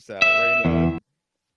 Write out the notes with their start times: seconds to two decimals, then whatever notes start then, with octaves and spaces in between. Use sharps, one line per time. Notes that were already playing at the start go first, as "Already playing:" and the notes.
0.22 E5
0.65 E2